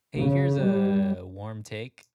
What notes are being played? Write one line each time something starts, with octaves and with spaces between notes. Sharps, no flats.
C#3
G3